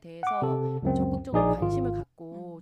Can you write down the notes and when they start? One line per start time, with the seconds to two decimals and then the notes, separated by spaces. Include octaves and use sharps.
0.23 F#5 D6
0.42 C3 A4
0.82 C#2 F#2 C4
1.33 A#1 D#4 G#4 D5
1.61 G#1 F4